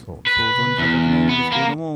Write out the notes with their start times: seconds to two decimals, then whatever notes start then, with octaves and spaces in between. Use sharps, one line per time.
0.27 B4
0.78 E2
1.29 B3
1.52 A#3